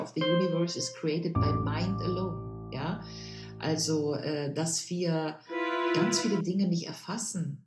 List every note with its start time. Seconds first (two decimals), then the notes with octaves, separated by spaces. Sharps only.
0.21 C5
1.35 A1 D6
5.51 E4 F4 B4